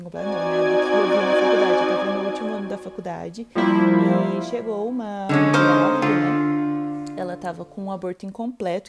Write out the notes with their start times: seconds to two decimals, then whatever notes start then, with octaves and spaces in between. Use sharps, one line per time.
0.18 C4 D#4 F#4 D5 G#5 G#6
3.55 F3 G3 A#3 E4 C5
5.29 D3 G#3 C#4
5.53 D#4 C5 F5
6.02 D3 F4